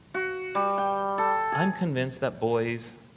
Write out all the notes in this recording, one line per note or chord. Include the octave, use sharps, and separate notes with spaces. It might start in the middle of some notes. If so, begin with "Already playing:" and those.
F#4
G3
G5
A4
G#4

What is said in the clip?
I'm convinced that boys